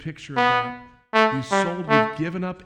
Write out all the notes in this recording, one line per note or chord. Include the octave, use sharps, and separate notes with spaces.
B3
A3
G3
A3